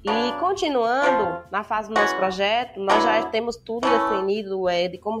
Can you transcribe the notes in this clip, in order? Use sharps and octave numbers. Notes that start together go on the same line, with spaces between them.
C#3 F#3 B3 D4
F3 A3 C4 F4
E3 G#3 C#4 F#4
D3 F#3 B3 E4
E3 A3 C#4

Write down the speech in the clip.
E continuando na fase do nosso projeto, nós já temos tudo definido é, de como